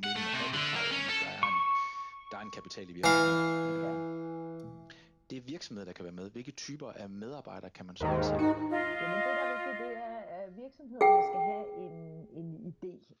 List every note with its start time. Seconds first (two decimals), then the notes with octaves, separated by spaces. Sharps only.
0.04 F#5
0.16 A3
0.33 C3
0.54 D3
0.76 A#3
0.92 C#4
1.09 A4
1.43 C#6
3.04 E3 F5
8.00 D#2 G#2 D#3
8.39 D#4 F#4
8.70 F4 D#5
11.01 G#4 G5